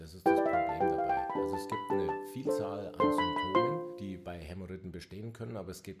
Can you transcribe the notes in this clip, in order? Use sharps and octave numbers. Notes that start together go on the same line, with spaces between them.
E4 G4 B4 G5
D5
E5
F5
A5
E4 G4 B4 G5
F5
G5
A5
B5
D4 G4 B4 A5
A5
B5
D4 G4 B4 A5
A5
D4 A4 C5
D4 A4 C5 C6
B5
B5
F4 C5 C6